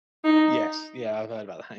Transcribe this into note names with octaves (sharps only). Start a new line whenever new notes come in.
D#4